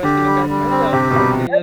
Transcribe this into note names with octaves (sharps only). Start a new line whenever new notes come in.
D3 G4
G3
G3
C4
C3 G4
B2
C3 G3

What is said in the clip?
Eu acho que ele é um cargo mais alto. Só que. É, ele...